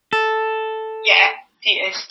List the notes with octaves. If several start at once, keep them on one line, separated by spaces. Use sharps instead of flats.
A4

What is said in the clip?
Yeah, he is.